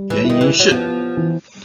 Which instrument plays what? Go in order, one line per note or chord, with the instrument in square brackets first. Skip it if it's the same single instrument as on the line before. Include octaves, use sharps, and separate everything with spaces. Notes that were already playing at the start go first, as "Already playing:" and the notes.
Already playing: [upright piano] G3
[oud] E3
[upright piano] E4
[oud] D#3
E3
F#3
[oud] F3 [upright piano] B3
[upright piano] E3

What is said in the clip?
原因是